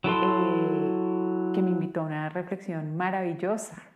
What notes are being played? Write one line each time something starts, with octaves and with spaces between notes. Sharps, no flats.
F#3 E4 A4 C6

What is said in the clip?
eh, que me invitó a una reflexión maravillosa.